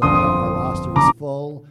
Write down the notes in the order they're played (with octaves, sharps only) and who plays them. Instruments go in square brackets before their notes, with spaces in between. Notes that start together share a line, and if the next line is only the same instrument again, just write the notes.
[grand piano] G1 F2 D3 F3 C6 D#6
D3 F3 A#5 D6